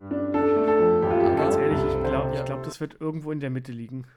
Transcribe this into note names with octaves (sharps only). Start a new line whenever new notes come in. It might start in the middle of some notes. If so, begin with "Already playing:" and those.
Already playing: G2
D4
D4 A4
A3
A4
F2
A1 G4
F4
A1 G4
A4
G2
C2 A4
C4
C5
C3